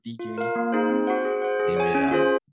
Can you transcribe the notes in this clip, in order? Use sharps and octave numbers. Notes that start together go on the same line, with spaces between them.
F4
A#4 F5
A#3
D#4 G#4 C5
C4
F#4 C5 F#5
G#4
C5 F#5
G#4
C#5 G#5
C#4
F4 G#4 C5